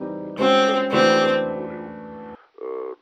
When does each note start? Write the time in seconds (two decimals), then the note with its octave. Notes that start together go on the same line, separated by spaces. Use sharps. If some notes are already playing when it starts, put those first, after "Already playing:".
Already playing: E3 G3 C4 D#4 G4
0.39 G#3 C4 C#4 F#4
0.91 E3 A3 C4 D4 F#4